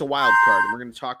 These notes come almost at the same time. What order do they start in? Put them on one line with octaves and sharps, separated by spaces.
C6 G6 A#5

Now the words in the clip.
a wild card, and we're going to talk